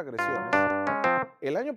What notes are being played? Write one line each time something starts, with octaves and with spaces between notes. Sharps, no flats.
G2 F4
F#3
G2 D4
G2
G#3 C#4
F3 C4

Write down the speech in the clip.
agresiones, el año